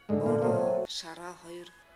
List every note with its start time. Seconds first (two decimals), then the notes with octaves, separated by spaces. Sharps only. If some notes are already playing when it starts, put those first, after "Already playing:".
0.09 G#2 D3 G#3
0.26 A#2 A#3
0.42 A#2 F#3 A3 A#3 C4